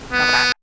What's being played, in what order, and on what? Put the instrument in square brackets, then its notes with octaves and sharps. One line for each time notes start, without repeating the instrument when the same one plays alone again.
[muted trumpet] B3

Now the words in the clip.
nunca habrá.